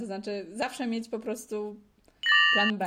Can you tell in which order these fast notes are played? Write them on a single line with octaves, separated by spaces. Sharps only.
F#7 A#6 A6 D6 F7